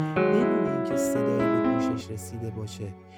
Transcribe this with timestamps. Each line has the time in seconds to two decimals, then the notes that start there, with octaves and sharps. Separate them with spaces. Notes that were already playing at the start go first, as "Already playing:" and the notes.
Already playing: D#3
0.16 F#3 G#3
0.41 E4
0.65 E4
0.91 C#4
1.15 G#3
1.39 E4
1.64 C4